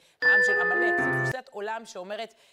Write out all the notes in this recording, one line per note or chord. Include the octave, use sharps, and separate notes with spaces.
B4 A6
G#4
F4
C3